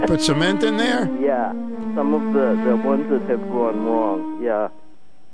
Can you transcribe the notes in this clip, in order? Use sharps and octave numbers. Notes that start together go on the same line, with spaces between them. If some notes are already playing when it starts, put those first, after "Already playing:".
Already playing: D#4
D4
C4
A#3
A3
G3
D#4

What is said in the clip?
put cement in there? Yeah, some of the the ones that have gone wrong. Yeah,